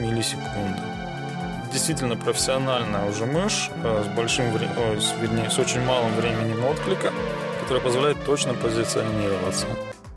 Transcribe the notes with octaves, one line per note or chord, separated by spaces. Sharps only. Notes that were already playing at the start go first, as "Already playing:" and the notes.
Already playing: C#3 G5
A3
C#3 G5
F#5
F3 G5
C#3
A3
C#3
F3
C3
A3
C3
F3
C3 F#5
A3
C3
F3
C#3
G3
C#3
E3
C#3 F5
G3
C#3 G5
E3
B2 F#5
A3
F5
B2
F5
F#3
B2 E5
A3
D5
B2
D#5
F#3
D3 D5
A#4
A3 B4
C5
D3 C#5
F3
D3 C5
A3
D3
F3
D5
D3 C#5
C#5
D3 D5
G3 D#5
G3 E5
D3 D5
D3
G3 C#5
G3
A2 C5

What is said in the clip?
миллисекунда. Действительно профессиональная уже мышь э, с большим, ой, вернее, с очень малым временем отклика, которая позволяет точно позиционироваться.